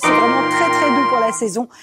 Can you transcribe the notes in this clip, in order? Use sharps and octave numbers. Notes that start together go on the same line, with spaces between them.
A#2 E3 D#4 A#4 G5 C6 D6 F6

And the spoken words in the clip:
C'est vraiment très très doux pour la saison.